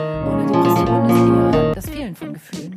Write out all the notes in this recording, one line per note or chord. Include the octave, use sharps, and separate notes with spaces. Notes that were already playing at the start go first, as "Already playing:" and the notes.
Already playing: D#3
A#2 G#3 C#4
F3
F3
F3
A#2 F3 A#3 C#4
F3
D#3